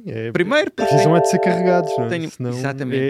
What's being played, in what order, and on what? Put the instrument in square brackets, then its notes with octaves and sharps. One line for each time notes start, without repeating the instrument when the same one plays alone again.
[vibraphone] G4 A4 D5 E5 F5 A5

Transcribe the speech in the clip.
É, Primeiro porque precisam tem, é de ser carregados, não é? tenho- Senão exatamente.